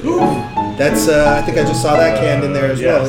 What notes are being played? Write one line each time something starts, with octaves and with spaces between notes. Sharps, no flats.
F#5
F#3 A3 G#5
G#2 A5
D#3 A3
A2 G#5
E3 A3
F#5
E2 E5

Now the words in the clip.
Ooh. That's uh, I think I just saw that canned in there as Uh, well.